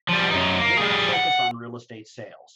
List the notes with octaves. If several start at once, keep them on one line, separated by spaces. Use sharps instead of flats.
F3 G3
F#2 D#4
A#3
G3 G#4
F#5